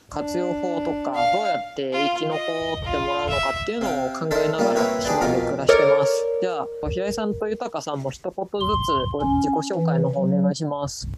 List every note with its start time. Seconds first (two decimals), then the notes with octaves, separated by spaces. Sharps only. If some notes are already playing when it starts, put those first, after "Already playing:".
0.14 D4
1.15 F5
1.92 F4
2.32 D#5
2.84 F4
3.29 E5
3.81 C3 F5 G5
4.31 D4 A4 A#4 C5 E5
4.59 G3 A#3 F4
4.76 A#3 C4 E4 A#4 B4 C#5
5.05 D4 G4 G#4 B4 D5
5.21 F2 B2 F4 A#4 A#5 D6
5.69 A#4 C#5 D5
8.61 C6
9.21 C#4
9.75 E3
10.15 F#3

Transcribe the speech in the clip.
活用法とかどうやって生き残ってもらうのかっていうのを考えながら島で暮らしてます。じゃあ平井さんと豊さんも一言ずつご自己紹介の方お願いします。